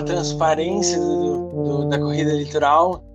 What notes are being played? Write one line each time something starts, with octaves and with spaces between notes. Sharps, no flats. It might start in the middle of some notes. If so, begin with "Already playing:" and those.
Already playing: D3
F3
D3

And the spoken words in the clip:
transparência do, do, da corrida eleitoral